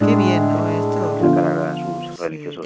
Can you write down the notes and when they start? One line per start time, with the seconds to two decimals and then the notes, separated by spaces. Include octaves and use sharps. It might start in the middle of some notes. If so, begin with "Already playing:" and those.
Already playing: A2 G#3 D4
1.20 D3 F3 B3 F4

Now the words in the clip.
Qué bien, ¿no? esto. sacar a sus religiosos.